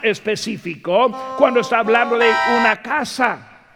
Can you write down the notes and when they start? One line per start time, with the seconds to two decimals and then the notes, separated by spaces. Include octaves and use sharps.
1.12 C4
1.85 C#4 F#4
2.20 E5 G5 A#5 B5